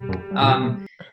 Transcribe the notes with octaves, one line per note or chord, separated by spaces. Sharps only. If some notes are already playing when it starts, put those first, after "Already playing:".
Already playing: G3
F#2
G2
A2
B2
C3